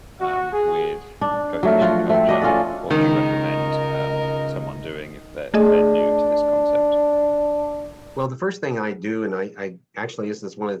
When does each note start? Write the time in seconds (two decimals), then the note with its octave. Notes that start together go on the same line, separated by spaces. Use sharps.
0.19 F#4
0.52 G#4
1.21 D4
1.63 F#3 A3 A#4
1.81 F3 F4 F#4
2.09 A3 C4
2.29 D4 F#4 B4 D#5
2.41 C#4 F4 A4 D5
2.91 C#2 D#3 A#4 D#5
5.54 A3 D4 G#4 D#5